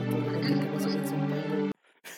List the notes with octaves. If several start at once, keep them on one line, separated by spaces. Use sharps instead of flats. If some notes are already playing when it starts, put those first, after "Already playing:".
Already playing: B2 G3 D4 A4
D3 G3 C#4 G4
G3 D4 A4